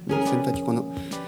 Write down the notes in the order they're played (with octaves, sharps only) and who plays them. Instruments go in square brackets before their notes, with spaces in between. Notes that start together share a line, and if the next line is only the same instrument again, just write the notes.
[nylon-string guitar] C#4 G#4 A#4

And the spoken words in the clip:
ね洗濯機この、